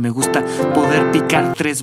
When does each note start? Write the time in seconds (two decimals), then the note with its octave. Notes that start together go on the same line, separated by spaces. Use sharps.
0.21 C2 C3 F3 A4
0.59 G2 D3 F3 C4
0.71 F4
0.83 A4
0.96 C2 C3 F3 A4
1.33 C3 F3 F4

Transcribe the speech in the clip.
me gusta poder picar tres